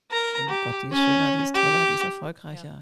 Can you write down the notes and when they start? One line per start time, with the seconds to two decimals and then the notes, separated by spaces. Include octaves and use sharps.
0.11 A#4 A#5
0.49 G4
0.92 C#4
1.55 G4